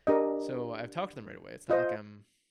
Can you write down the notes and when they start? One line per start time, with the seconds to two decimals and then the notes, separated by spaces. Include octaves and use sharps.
0.07 D4 G4 A#4 D#5
1.70 F4 C5 D#5